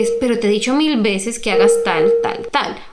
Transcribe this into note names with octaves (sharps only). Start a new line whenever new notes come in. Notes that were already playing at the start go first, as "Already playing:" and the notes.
Already playing: A#4
A#4
B4
B4
A#4